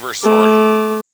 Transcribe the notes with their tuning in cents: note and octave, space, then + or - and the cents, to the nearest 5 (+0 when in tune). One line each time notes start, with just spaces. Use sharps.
A3 -25 D6 +0